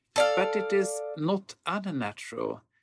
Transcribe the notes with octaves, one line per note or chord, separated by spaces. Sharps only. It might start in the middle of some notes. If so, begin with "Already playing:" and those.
A4 D5 F5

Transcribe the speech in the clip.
but it is not unnatural.